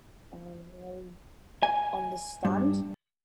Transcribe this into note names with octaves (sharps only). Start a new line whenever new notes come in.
G#5
G2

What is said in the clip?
um, understand